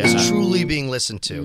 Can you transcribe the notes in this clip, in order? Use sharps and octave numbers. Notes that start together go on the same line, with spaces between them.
A#2 F3 C#7